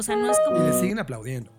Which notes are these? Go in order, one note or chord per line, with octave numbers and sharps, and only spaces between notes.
G#4
D#5
A#2 F#3 B3 F#4 D#5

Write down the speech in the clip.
o sea, no es como... Y le siguen aplaudiendo.